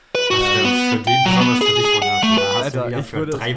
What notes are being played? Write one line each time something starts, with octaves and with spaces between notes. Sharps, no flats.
B4
F#4
B3
G5
F#3
B3
G#4
G#4
F#5
A3
B4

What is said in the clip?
Das wäre Ähm, für die, besonders für dich wunderschön. Da hast Alter, du wieder für drei.